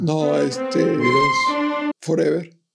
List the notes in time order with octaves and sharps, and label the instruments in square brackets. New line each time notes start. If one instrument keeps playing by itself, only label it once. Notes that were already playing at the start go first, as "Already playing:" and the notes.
[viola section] B3
C4
C6
D4